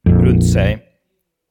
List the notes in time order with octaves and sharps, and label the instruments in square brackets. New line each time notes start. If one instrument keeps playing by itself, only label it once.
[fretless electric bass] A#1 F2